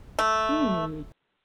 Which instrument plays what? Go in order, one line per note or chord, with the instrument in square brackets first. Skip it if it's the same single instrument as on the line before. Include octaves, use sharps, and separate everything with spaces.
[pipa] A3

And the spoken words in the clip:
Hmm.